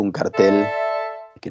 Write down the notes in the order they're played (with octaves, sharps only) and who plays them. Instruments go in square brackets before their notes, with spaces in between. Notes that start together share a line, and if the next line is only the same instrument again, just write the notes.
[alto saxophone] A4 [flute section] D5 C6 [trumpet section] E5